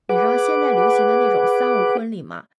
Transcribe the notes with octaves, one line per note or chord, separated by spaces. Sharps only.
G#4 B4 F#5 D6